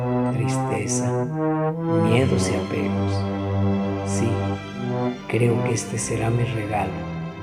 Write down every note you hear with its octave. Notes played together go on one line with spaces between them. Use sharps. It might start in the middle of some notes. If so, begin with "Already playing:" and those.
Already playing: B2
C3
B2
D#3
E3
F#2
G2
B2
B2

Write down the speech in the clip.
tristeza, miedos y apegos. Sí, Creo que este será mi regalo.